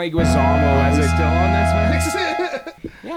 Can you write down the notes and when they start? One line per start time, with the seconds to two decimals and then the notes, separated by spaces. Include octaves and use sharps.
0.18 E2 F#3 B3 E5 F5 G#5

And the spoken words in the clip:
Leguizamo Are as we a still on this, Max? yeah.